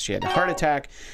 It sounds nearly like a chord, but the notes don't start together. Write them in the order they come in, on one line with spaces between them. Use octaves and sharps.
A#5 F#4 G5 C#5